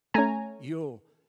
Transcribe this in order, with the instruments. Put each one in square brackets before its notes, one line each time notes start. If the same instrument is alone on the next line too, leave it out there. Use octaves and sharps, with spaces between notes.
[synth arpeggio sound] A3 C#4 G#5 A#5